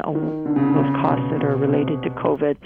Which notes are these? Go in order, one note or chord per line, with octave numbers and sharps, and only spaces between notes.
D#3
D3
C#3
D3
C#3
B2
B2
C3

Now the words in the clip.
Uh, those costs that are related to COVID.